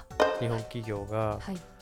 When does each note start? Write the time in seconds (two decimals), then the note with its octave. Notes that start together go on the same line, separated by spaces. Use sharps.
0.20 C5 D#5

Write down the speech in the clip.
日本企業が、